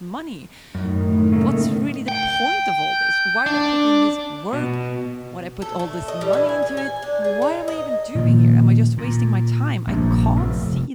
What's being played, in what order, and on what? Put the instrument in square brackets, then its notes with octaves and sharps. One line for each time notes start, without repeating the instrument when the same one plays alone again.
[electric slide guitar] F#2 [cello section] A2 D#3
[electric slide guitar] C#3 A3 A#3
[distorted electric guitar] G5
D4
[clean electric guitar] B2
[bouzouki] A4
A3
D#5
G3
E3
G#5
G#4
G#5
D4
G#4
D#4
D#5
[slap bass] A#2 D#3 F3
A#2
A#1 G2
F1 F2